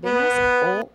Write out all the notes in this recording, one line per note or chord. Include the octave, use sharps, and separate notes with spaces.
B3